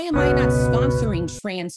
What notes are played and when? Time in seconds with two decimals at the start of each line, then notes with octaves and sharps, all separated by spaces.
0.14 G1 C#2 B2 B3 C#4 F#4 B4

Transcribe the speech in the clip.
am I not sponsoring trans